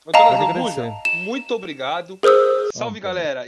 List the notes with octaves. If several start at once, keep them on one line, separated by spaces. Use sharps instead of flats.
D#5 F5 A5 A#5
E7
G#4 A#4 C5 D#6 E6